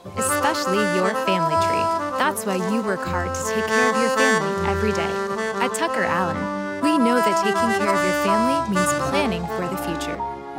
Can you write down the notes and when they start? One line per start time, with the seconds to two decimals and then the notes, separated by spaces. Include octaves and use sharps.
0.17 C4
0.29 D4
0.41 C4
0.54 D4
0.64 C4
0.75 D4
1.02 A3
1.13 C4
1.26 E4
1.38 E4
1.49 E4
1.99 D4
2.11 C4
2.23 G3
2.35 A3
2.47 C4
2.58 A3
2.71 C4
2.82 A3
2.95 C4
3.43 A3
3.67 A3
3.92 C4
4.16 A3
4.40 G3
5.28 G3
5.36 A3
5.53 G3
5.69 A3
5.86 C4
6.34 D4
6.82 E4
6.98 E4
7.15 E4
7.30 E4
7.43 G4
7.54 E4
7.67 G4
7.79 D4
7.86 E4
7.92 D4
8.27 E4
8.75 D4
8.87 D4
8.99 C4
9.12 G3
9.24 A3
9.48 A3
9.60 C4
9.72 D4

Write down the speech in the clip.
especially your family tree. That's why you work hard to take care of your family every day. At Tucker Allen, we know that taking care of your family means planning for the future.